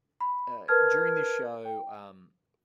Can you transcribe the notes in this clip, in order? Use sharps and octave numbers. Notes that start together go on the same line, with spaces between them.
B5
A#4 B4 A5 F6 G#6
G5